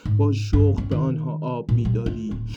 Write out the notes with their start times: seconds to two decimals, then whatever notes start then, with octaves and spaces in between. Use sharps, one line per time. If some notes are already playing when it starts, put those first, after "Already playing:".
0.05 G#2
0.53 G2
0.78 C#4
0.91 D#3
1.69 A#2
1.85 G3
2.06 F4
2.31 D1